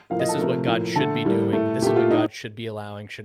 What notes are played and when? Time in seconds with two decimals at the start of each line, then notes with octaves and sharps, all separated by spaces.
0.10 A2 F3 A#3 F5
0.20 D#5
0.29 A4
0.39 C3 F3 A3 A#4
0.68 A2 F3 A#3
0.96 D3 A3 A4
1.25 A2 G3 A#3
1.53 A2 A3
1.82 A#2 A3 G4
1.96 F4
2.10 A2 D#4